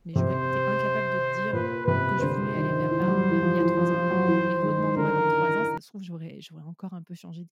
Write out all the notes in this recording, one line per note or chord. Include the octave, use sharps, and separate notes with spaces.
C3 C5
A#2 B4
C3 B4
D3 C5
D#3
E3
F#3
G3
E3
F3
E3
F3
F3
F#3
E3
D#3
D3 A#4